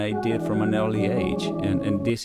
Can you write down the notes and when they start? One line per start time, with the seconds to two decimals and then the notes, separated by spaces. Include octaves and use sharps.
0.11 G#3 F#4
0.32 E3 D4
0.53 F#3 F#4
0.74 A2
0.95 F#3 D4
1.17 G#3 C#4
1.32 D4
1.37 E3
1.48 D4
1.59 C#3 C#4
1.80 G#2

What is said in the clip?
I did from an early age. And and this